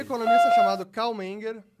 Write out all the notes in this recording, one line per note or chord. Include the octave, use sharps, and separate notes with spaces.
F5